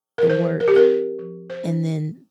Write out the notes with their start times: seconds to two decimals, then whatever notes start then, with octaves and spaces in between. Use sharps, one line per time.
0.18 A#4
0.30 F3 C5
0.60 A#4
0.68 G4
0.74 C4 A#4
1.19 F3
1.50 C5
1.64 D4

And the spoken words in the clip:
the work and then